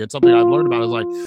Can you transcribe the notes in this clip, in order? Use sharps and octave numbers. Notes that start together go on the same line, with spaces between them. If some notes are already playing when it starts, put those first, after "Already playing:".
F4